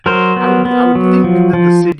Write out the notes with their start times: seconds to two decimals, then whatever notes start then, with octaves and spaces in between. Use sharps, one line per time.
0.06 F#3 A#4 C5
0.36 B3
0.65 B3
0.95 F#3
1.24 F3
1.53 F3